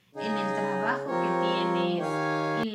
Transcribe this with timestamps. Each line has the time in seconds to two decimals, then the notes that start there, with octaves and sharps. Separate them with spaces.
0.15 C#3 D#4 G#4 D#5
1.07 F3 C4 G4 A#4 C#5
1.54 F3
1.99 D#3 G4 C#5 F5 G#5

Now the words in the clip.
en el trabajo que tienes, en